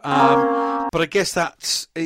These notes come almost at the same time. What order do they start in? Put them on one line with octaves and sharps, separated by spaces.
C4 C#4 A#3